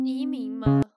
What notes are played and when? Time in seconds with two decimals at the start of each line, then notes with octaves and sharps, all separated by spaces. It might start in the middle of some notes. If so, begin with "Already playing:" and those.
Already playing: C4
0.66 C#3